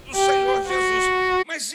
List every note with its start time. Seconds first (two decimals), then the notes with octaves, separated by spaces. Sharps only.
0.15 G4
0.68 F#4